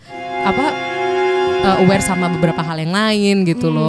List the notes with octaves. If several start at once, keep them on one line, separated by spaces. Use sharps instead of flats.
C4 F4 F#4 F5 G#5